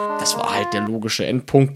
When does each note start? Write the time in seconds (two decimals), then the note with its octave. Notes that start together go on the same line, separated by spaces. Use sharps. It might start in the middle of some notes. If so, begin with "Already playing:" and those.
Already playing: G#3
0.09 D4
0.33 A#3
0.55 F4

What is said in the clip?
Das war halt der logische Endpunkt.